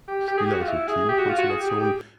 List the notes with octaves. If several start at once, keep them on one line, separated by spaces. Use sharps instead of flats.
G4
G4
G#4
G4
F#4
F4
E4
G#4
G4
F#4
F4
F#4
G#4
G4
G#4
G4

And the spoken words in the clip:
spielerischen Teamkonstellationen